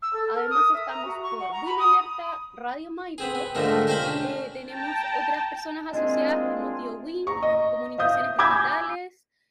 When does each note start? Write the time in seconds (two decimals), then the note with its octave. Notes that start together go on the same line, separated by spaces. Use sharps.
0.02 E6
0.13 A4
0.34 A#4
0.50 D#6
0.73 E5
0.88 A#5
1.05 F#4
1.23 C#6
1.39 F#5
1.52 A#5
1.66 B5
1.78 D#6
3.18 B3 C4 G#4
3.35 B3
3.55 G#2 D3 D#3 F3 A3 A#3
3.87 G4 A#4 C5 F5 G5 B5
4.02 C#4 D4
4.70 G5 A5 A#5
5.93 G#3 A#3 C4 D4 E4 F4 G#4 D#5
7.27 A#5 C#6
7.43 D#5
7.98 E5 F5 D#6 G6
8.38 G#5 B5 D6 E6 G6 G#6